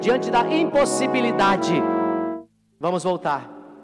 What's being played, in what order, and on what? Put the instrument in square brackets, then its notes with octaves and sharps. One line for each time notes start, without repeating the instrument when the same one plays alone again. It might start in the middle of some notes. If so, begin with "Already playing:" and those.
Already playing: [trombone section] E3 G#3 C#4 F#4
C#3 G#3 B3 D#4 F#4
G#2 F#3 A#3 E4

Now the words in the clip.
diante da impossibilidade. Vamos voltar.